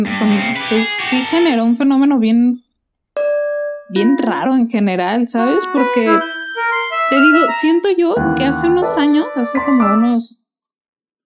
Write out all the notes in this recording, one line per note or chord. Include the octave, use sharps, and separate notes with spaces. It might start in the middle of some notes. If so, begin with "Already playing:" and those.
G2
C#3 C4
G4 B4
G#4
F#4 G4
A#4 A5
D5
F4
F#4
B4
E4
G6
A#4
C6
E5
F6
E5
A#5
D#2 C#3 E3 F#5
A4 B4 D5
C6 B6
D6 E6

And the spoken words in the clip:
con que sí generó un fenómeno bien, bien raro en general, ¿sabes? Porque te digo, siento yo que hace unos años, hace como unos,